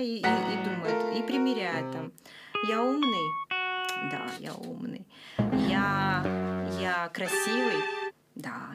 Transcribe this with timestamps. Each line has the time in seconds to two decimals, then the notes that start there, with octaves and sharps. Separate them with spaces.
0.23 A1 F#3 F#5 A#5 B6
0.85 A3 F4 A#4
1.31 F#4 A#4
1.72 C3
2.55 G#4
3.03 C#6
3.51 F#4
5.39 B1 A#2 G#3
5.52 D1 C2 G#3 C4
5.82 G1
6.25 F#2
7.26 G4 G#4 A5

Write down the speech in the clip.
и, и, и думает, и примеряет там, я умный, да, я умный, я, я красивый, да,